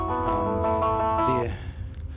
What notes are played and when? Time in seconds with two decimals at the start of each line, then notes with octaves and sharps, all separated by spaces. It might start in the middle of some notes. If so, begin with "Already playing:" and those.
Already playing: F#3 E4 C#6
0.08 B3 A5
0.27 E4 C#6
0.46 A3
0.64 A3
0.81 A3 C#6
0.99 A3
1.18 E4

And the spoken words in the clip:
um, they're